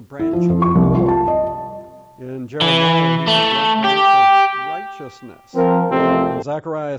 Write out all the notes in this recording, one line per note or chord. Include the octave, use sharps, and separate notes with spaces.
E4
F3
F2
C#6
C2
F4
A5
D#5
E3
A3
G4
F3 C4 A#4
A1 F2 C3 F3 C4 A4